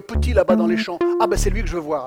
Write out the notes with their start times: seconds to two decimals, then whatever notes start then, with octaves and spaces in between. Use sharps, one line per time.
0.15 D2
0.50 A3
1.01 F4
1.36 D1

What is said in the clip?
petit là-bas dans les champs. Ah ben c'est lui que je veux voir.